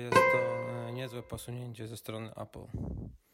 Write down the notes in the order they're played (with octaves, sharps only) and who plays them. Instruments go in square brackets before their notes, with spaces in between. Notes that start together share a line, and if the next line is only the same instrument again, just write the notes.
[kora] B4 C5